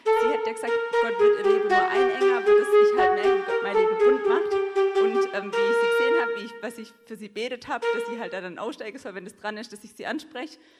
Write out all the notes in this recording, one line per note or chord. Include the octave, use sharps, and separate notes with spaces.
A4
A#4
A#4
A#4
G#4
G4
F#4
G4
G4
G#4
G#4
F#4
G4
A#4
A4
G#4
G4
G4
G4
G4
G4
A#4
A#4